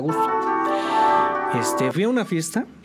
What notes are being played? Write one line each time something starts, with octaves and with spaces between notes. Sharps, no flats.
A3 C4 E4 A4
F#4
G4
D5
F#3 A3 D4 E5
F#4
G4
F#4
G3 C4 E4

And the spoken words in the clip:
gusto. Este, fui a una fiesta